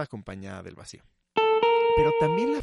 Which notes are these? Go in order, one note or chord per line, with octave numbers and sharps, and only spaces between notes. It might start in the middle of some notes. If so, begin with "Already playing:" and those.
A4
A#4